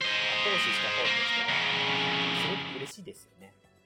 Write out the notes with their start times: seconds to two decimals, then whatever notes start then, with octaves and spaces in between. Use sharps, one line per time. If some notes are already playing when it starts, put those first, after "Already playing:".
0.01 C5 D#5
1.05 A#3
1.49 F2 C#3